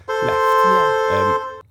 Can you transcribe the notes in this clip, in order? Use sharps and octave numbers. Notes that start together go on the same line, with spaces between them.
A4 C5 C6